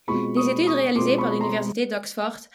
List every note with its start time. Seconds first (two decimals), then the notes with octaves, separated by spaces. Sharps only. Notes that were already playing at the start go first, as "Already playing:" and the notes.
0.08 B2 G#3 C4 F4 B5 C#6
0.36 C#6 D#6
0.67 C#6 D#6
0.95 B2 G#3 C4 F4 C6 D6
1.18 B5 C#6
1.31 B5
1.41 A#5 C6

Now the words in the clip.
Des études réalisées par l'Université d'Oxford